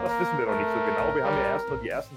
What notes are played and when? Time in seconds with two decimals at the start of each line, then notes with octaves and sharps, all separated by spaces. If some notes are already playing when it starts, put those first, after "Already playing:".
Already playing: A#3
0.09 A#4
0.47 A3 A#4
1.23 G3